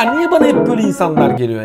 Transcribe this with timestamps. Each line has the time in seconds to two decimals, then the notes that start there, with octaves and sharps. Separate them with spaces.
0.04 F5 A#5 B5 F6
0.40 A#3 D4 B4 C5
0.54 D3 E3 G#3 B3 E4 A#4
0.83 C#4
1.03 A#4
1.16 G1 G#2 G#3 B3 F4 F#5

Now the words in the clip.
niye bana hep böyle insanlar geliyor